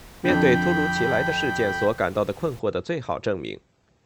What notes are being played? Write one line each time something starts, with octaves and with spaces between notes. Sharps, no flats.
F2 D3 G5 B5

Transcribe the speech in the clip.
面对突如其来的事件所感到的困惑的最好证明。